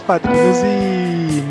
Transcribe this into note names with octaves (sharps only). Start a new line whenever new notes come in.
B3 B4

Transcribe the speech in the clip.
quadrinhos e